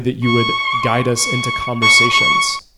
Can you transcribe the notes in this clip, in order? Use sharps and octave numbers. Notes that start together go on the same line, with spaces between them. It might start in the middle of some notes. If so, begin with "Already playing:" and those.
C#6
C#6
C#6
C#6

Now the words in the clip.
that you would guide us into conversations